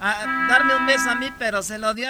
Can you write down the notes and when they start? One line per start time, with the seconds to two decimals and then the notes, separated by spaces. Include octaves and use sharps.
0.24 C4 E4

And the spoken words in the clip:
darme un beso a mí, pero se lo dio